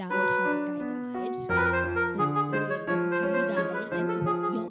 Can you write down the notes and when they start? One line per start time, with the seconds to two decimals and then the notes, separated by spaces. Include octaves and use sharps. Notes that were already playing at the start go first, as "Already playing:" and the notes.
0.10 F#3 B4
0.45 D4
0.80 B3
1.14 F#4
1.49 F2 A#4
1.57 B4
1.64 A#4
1.73 C5
1.83 F3
1.96 A#4
2.18 D3 G#4
2.35 G#4
2.53 G#3 C5
2.70 C#5
2.87 F3 C#5
3.11 C5
3.22 C#4
3.33 C5
3.56 G#3 C#5
3.73 B4
3.91 F3 C5
4.08 A4
4.26 F3 G#4
4.43 G#4